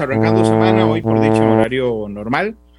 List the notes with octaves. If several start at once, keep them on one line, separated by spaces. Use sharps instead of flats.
A2
A2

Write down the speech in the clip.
Arrancando semana hoy por dicho horario normal